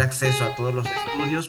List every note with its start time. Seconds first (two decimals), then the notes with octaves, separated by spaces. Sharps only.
0.25 G#4
0.86 G4
0.96 G#4
1.08 A#4
1.20 G#4